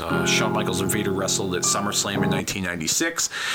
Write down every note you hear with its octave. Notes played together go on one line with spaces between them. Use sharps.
C3 F3 G#3 F6
F#6
F6
D6
C3 D#3 G#3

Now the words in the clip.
Uh, Shawn Michaels and Vader wrestled at SummerSlam in 1996,